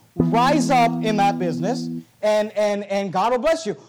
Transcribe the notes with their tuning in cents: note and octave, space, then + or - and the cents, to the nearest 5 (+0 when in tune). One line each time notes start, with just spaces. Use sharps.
E3 +25 B3 +0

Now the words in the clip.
Rise up in that business and, and, and God will bless you.